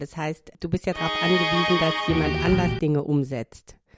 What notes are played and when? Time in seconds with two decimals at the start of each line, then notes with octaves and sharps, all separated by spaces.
0.95 D#4 G#4 D#5 G#5 C#6
2.09 D#2 E3 F#4 G4
2.47 D#1 A1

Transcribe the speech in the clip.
Das heißt, du bist ja darauf angewiesen, dass jemand anders Dinge umsetzt.